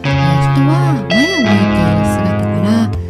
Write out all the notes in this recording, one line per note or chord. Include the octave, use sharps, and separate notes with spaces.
C#3
E5
G#2